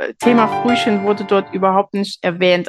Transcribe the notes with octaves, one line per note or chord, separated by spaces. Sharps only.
D3 G3 D4 F4 A5
B5
G5
F5